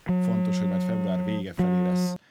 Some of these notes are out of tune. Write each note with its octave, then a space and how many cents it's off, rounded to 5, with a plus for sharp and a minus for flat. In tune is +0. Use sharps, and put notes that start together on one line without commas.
F#3 -35
F#3 -45